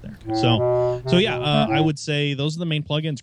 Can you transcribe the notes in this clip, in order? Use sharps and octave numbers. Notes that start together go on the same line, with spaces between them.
A2
B2
C3
B2
A3
A2